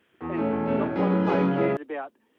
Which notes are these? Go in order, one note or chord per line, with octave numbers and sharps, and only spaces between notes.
E2
B2 A3 C#4
E2
B2 A3 C#4
A2
F#3 C#4 G#4 B4
A2
F#3 C#4 G#4 B4
C#3
G#3 C#4 E4 G#4